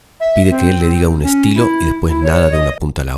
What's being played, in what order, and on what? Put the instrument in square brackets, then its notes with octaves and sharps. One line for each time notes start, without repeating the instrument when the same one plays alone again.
[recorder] E5
C4
C#4
E4
E4
C#5
D#5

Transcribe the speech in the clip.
Pide que él le diga un estilo y después nada de una punta a la